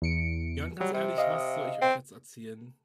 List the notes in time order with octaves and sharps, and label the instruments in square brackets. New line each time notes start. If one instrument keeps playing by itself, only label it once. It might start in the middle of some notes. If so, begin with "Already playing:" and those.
[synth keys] E2 C#7 D7
[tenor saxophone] F#3 [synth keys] G3
[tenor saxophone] C3
[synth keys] D#5 F5
[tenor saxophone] C4